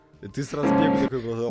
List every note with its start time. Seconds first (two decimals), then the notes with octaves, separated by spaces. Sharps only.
0.63 G#2 F3 A#3 C#4